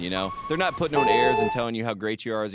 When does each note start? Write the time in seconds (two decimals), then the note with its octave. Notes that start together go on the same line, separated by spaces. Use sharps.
0.16 C#6
0.96 G#4 A4 F5 A5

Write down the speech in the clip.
You know, they're not putting on airs and telling you how great you are as